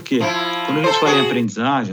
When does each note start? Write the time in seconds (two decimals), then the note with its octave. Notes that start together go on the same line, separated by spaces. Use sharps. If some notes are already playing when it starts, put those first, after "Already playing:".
0.20 F3 E4
0.84 A4 C5
1.06 F#4 G#4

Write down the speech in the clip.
quê? Quando a gente fala em aprendizagem,